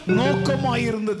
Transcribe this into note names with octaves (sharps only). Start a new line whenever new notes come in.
F2 C3 D#3 F#3 F#4
G4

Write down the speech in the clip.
நோக்கமாயிருந்த